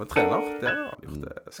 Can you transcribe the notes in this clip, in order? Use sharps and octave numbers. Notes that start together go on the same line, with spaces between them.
D4 A4 A#4 F#5 C#7 D#7
F#6 G#6 E7